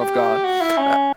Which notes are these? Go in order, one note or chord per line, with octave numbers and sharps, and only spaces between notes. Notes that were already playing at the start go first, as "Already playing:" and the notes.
Already playing: G4
F#4
E4
C#4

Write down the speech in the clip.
of God. Uh,